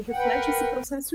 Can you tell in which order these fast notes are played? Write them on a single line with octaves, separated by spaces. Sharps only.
F#5 G5 B4 A#4